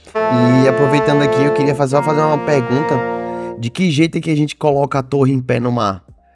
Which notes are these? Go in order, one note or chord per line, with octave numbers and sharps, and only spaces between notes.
A#2 F3 A3 A4
A#2 F3
A#2 F3 A#3 A#4
A#2 F3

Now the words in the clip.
E aproveitando aqui, eu queria fazer, fazer uma pergunta de que jeito é que a gente coloca a torre em pé no mar?